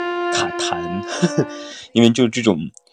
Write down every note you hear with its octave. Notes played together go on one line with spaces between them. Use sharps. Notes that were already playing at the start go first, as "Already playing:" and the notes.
Already playing: F4
F4
D4